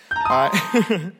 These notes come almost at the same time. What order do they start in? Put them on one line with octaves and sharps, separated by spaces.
G6 A#5 A5 D#6 C6